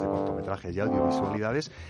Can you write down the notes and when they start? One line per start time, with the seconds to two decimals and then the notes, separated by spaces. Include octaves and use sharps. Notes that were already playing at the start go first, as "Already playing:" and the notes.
Already playing: G2 D3
0.82 D2 D3 C4